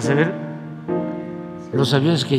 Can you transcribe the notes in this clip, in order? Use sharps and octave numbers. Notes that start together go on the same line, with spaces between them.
D#3 A#3 D4
F3 A#3 D#4
A#2 A3 C4 F4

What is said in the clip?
saber los aviones que